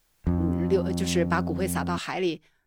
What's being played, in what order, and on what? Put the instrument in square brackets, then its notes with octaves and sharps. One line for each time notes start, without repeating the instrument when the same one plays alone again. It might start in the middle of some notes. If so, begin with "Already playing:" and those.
[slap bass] F2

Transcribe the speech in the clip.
嗯，流就是把骨灰撒到海里，